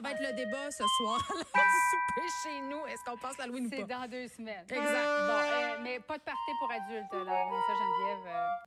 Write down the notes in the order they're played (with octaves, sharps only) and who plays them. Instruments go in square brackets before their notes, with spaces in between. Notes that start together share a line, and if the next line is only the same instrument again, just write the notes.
[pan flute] D#5
C6
C#6
[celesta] G#5 B5 G6 B6 D7
[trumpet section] D4
[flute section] A#5 C6
G5
F#4 D6
C#5 F#5 G#5 A#5
A#4 A#5 B5
F5 D6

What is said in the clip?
va être le débat ce soir. Alors, souper chez nous. Est-ce qu'on passe l'Halloween ou pas? C'est dans deux semaines. Exact. Bon, euh, mais pas de party pour adultes, l'Halloween. Ça, Geneviève. Euh,